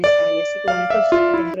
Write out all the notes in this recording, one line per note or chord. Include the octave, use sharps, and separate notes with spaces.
D5
F5
E5
F4
E4